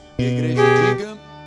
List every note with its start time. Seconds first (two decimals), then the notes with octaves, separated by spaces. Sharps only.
0.19 B2
0.56 G4 G#4